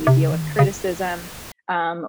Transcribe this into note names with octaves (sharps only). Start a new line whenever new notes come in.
C3
C#3
E3
D#3
D3
C#3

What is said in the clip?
you deal with criticism? Um,